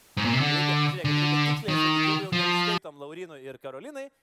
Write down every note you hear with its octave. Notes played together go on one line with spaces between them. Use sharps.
G#2
A#2
C3
D3
D3
D#3
F3